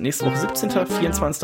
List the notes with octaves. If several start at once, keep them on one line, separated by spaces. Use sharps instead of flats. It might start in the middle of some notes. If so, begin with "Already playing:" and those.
C3 C4 A#4
B3
G3 D#4 G#4 A#4
D2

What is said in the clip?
Nächste Woche 17., 24.